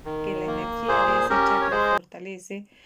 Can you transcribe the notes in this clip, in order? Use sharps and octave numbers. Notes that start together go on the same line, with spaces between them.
D#3
A#3
A#2 G#4 C5
C#4 G4 A#4
C#5
G#3 G#4 C5